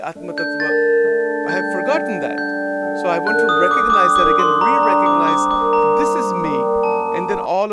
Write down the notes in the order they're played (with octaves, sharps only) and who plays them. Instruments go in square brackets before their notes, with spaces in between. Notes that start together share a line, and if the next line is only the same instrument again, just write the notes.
[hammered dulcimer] A3 D4
[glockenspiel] G6
[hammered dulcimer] D#3 [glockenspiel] A6
[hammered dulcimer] A3 D4
[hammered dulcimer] G3 [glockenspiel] G6
[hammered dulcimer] D4 F#4 A4
[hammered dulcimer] G3 [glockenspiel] G6
[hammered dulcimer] D4 F#4 A4
[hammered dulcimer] F#2 [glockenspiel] F#6
[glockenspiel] D#6
[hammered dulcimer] D3 G3 [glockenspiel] D6
[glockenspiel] D6
D#6
[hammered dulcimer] F#2 [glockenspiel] D6
[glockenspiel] C6
[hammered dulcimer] D3 G3 [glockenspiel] A#5
[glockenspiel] A#5
[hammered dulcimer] C3 [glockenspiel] D6
[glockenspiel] D6
[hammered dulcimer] G3 A#3 [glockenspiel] D6
[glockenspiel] A#5
[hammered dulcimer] C3
G3 A#3
[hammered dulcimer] F#2 [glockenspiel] A5
[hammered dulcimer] F#3